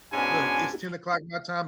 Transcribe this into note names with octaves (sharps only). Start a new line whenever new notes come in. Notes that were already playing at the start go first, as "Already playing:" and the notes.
G#2 B2 C#4 D4 G#5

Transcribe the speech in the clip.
Look, it's 10 o'clock my time.